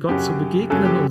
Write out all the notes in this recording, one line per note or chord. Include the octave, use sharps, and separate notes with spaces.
F#2 C#3 F#3 G4
F#2 C#3 F#3 A4
G4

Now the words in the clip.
Gott zu begegnen und